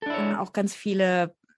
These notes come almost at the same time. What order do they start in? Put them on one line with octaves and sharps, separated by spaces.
A4 D4 E4 C#5 G#3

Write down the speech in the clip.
auch ganz viele